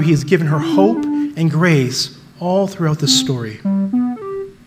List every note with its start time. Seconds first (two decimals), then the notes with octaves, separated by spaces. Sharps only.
0.51 D4
0.62 E4
0.73 D4
0.85 E4
0.97 D4
3.07 C4
3.65 G3
3.93 B3
4.16 A4
4.22 G4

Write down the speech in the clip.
He has given her hope and grace all throughout this story.